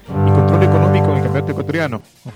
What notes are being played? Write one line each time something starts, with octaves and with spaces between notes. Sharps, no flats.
G2 D3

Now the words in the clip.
y control económico en el campeonato ecuatoriano.